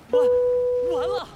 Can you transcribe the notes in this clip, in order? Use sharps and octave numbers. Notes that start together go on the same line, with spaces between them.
B4